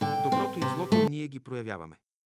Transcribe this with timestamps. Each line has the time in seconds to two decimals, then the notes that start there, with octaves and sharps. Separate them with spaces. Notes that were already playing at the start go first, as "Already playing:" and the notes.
0.01 D3 G5
0.32 C4
0.62 C3
0.92 A3